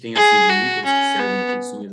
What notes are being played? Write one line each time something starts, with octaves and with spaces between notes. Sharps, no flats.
G#4
F#4
C#4
B3